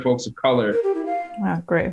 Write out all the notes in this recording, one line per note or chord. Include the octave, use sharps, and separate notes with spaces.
A#4
G4
E4
F5